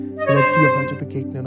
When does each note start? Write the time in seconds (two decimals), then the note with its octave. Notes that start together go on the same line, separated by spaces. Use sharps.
0.18 D#5
0.26 C#5
0.35 C5